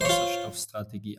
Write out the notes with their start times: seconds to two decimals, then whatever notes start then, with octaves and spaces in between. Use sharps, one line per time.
0.01 C5
0.05 C#5
0.09 F4